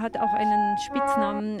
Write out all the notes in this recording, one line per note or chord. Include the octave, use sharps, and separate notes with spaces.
G#5
C#4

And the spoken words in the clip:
hat auch einen Spitznamen